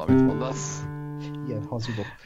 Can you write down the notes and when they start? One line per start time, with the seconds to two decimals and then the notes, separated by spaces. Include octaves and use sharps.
0.08 C3
0.28 D3